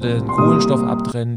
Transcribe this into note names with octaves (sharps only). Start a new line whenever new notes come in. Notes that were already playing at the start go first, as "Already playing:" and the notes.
Already playing: C2 A#2 F3 C4
C6
C3 G3 A#3 D#6